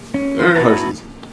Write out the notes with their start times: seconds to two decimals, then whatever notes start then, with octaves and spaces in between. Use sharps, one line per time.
0.14 C#4
0.39 E3 C5
0.55 B3 E4 F#4 A5 A#5